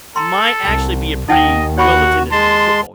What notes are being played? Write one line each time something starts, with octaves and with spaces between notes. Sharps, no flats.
A4 A#5 C6
C2 G#5 A5
D#2 D#4 D#5 F#5 G5
F#4 C#5 F#5 B5 C#6
G#3 A5 C6